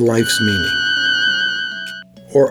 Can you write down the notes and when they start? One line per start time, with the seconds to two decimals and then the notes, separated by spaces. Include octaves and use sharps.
0.21 F#6 G6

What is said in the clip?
life's meaning? Or